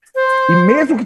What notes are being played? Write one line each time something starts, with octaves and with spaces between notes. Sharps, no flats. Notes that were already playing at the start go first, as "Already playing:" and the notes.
C5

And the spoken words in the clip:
E mesmo que